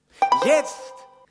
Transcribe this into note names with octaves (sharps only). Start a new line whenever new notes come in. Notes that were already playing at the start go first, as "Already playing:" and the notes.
G5
B5
C5